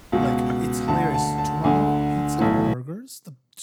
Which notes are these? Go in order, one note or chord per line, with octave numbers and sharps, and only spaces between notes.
C#2 B2
D2 D3 A5
A5
A5
D2 D3 G#5
B1 A2 E3